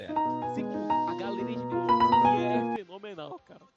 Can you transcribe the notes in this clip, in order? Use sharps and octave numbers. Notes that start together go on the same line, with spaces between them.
D#4
A#5
B2
B3 G#5
G#3
D#4
B2 A#5
F4
A#3
B2
B2
F4
A#3 B5
B2 B5
A#5
B2 G#5
F4
A#3